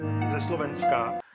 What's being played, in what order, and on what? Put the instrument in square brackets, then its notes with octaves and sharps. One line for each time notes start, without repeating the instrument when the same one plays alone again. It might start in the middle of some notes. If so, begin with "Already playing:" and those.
Already playing: [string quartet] G#2 D#3 A#3 D4
[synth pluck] F#5
[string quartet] F#2 F3 B3 D4
[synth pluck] F5